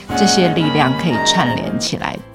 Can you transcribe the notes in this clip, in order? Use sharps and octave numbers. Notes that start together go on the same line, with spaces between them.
A#2 G#3 C#4 F#5
D#2 D#3 A#3 C#4 B5
F#2 D#3 G#3 A#5
A#2 A#3 D#4